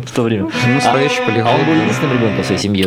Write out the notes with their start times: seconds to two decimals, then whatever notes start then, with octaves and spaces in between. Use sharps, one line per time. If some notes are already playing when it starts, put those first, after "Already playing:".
0.55 B3
1.46 B3 G#4
1.87 C2